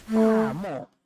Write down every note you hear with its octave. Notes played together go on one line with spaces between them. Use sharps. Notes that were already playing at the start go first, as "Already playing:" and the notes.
A3